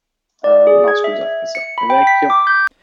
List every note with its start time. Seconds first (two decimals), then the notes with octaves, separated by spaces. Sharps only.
0.44 D5
0.67 G#4
0.88 G#6
1.04 E5
1.55 C#7
1.78 B5
1.90 G5
2.07 B6
2.30 D6
2.47 G6